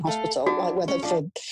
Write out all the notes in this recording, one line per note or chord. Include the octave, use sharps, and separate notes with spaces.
A3 A4 F5
F#3 D4 F#4
C#4
F3 D4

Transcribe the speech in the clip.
hospital, like whether for